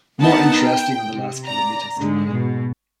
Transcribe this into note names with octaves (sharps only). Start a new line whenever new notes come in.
B3 D#4 A#4 B4 F#5 A5
G5
C3
D5 A#5
G#2 D3 G#3
B2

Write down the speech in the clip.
more interesting on the last kilometers to Malé.